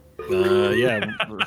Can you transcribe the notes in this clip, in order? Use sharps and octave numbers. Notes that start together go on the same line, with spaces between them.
A4
F#4
F4
F#4
A4